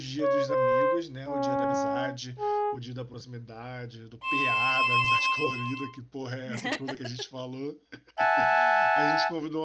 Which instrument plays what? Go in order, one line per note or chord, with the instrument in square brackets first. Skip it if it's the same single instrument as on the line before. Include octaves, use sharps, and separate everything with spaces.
[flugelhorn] C#5
C5
C#4
G#4
[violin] C6 E7
[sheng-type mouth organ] E5 F#5 G#5 A5